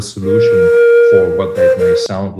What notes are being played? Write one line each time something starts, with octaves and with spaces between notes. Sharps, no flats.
A#4
C5
A#4